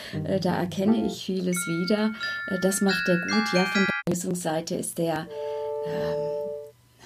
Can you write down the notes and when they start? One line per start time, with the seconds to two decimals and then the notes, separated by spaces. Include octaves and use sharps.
0.13 G2 D#3
0.86 E4 F4 G4 A4 F5
1.53 F6 C#7
2.21 F6 A6
2.88 F6 F#6 G#6 A#6 E7
3.29 G#5 D6 G6 C7
3.55 G6 D7 D#7 G7
3.75 F6 G#6 B6 D#7
5.27 A4 D5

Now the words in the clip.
Äh, da erkenne ich vieles wieder. Das macht er gut. Ja, von der Lösungsseite ist er. Ähm,